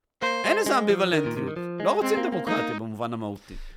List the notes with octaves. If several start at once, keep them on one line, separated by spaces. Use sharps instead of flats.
A#3 C5
G#3
G#3
F3
D#3 A#4
A#2
C3
D#3
F3
G#3
G#3 C4
A#3
A#3
A#3 D#4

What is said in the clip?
אין איזו אמביוולנטיות. לא רוצים דמוקרטיה במובן המהותי.